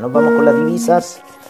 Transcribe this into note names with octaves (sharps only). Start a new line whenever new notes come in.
A#3 A#4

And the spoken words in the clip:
Nos vamos con las divisas.